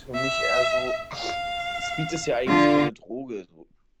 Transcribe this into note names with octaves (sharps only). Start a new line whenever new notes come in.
E5
F5
D3 F4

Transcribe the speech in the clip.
für mich eher so. Speed ist ja eigentlich keine Droge.